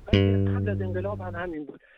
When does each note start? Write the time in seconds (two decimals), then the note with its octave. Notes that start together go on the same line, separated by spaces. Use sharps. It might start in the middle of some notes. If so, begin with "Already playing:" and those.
0.13 G2